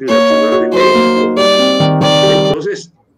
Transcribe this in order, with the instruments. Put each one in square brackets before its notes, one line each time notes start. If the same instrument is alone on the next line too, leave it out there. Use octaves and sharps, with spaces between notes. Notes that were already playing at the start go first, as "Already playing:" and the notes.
[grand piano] A#3 [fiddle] C#5
[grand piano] D#4
F#4
[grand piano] F#3 [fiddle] C5
[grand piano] A#3
D#4
[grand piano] G3 [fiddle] D5
[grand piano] C4
D#3
[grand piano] D#3 [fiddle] D5
[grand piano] G3